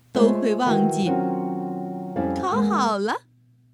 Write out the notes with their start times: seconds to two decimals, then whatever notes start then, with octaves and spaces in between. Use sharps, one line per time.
0.15 G#3 A3 F4 G#4 C5 C#5
0.66 D#3 E3 F#4 B4
1.06 D#3 F#3 C4 C#4 F4 F#4
2.16 F2 G3 C#4 E4 D5 F5
2.52 E2 G#3 A#3